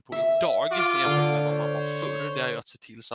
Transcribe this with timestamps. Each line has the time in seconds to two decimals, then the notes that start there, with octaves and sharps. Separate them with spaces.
0.12 E5
0.70 F4 D6
1.06 D3
1.49 C5 C#5